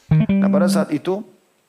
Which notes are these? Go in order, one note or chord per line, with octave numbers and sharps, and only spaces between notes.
D#3
A3
G3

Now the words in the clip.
Nah pada saat itu